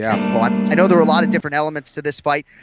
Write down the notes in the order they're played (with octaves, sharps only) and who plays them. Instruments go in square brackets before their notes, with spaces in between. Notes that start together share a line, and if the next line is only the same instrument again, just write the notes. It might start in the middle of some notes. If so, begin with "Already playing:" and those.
[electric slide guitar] G3 A3 A#3 D4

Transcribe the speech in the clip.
Yeah. Flo. I, I know there were a lot of different elements to this fight.